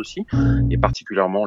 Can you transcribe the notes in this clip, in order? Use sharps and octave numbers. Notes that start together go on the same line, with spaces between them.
B1 A#2 C#4